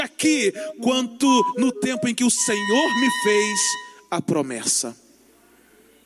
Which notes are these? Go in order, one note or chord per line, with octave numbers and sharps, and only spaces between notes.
B4
D#5
A#3
B5
B4
G#4
D#5
B5 A#6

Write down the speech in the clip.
aqui quanto no tempo em que o Senhor me fez a promessa.